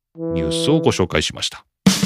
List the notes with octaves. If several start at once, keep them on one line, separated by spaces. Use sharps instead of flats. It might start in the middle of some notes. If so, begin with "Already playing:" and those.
E3